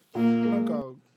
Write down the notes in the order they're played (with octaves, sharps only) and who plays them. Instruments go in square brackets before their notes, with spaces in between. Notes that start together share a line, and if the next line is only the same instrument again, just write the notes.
[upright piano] A#2 [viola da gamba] A#3
[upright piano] G#3